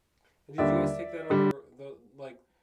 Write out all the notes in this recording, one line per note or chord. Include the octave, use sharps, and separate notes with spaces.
D#2 D3 G3 D5 E5
D3 G3